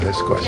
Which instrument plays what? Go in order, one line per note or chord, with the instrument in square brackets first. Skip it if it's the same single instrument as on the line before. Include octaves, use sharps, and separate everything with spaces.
[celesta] A5
F4 A4 C5 C6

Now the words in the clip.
this question.